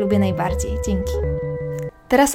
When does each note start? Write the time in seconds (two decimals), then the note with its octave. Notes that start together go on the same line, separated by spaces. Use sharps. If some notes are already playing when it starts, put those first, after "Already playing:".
Already playing: C5
0.12 G2
0.31 D#3
0.49 D2 B4
0.67 D2
0.86 D2
1.05 D2
1.14 G#4
1.23 D3 B4
1.42 D3
1.60 D3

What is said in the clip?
lubię najbardziej. Dzięki. Teraz